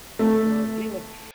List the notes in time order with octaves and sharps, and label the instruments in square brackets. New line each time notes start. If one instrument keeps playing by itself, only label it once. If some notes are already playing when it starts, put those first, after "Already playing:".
[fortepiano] A3